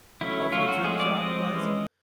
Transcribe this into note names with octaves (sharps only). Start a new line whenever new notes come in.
F#3 A3 C#4 E4
F#3 A3 C#4 F4
F#4
F3 G#3 C4 G#4
D5
F3 G#3 C4 D#5
E3 G#3 C#4